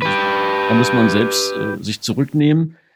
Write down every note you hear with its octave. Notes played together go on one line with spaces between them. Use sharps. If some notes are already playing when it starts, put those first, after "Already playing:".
G4 B4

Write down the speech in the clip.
Das, da muss man selbst äh, sich zurücknehmen.